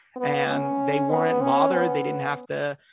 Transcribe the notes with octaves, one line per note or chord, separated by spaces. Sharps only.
B3
C#4
B3
C#4
B3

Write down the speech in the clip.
And they weren't bothered. They didn't have to,